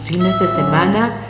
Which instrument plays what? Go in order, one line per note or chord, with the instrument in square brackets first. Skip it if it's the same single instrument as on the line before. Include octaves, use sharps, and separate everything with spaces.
[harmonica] E5
[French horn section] F#3 C#4